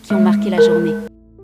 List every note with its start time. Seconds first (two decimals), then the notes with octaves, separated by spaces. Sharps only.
0.10 G#3
0.58 A#4